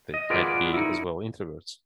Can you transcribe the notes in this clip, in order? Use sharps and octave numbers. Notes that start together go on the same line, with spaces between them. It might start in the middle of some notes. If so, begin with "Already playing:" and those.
D#5
F4 F#4 G#4 A#4 B4 D5
D#4 E4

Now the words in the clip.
They might be as well introverts.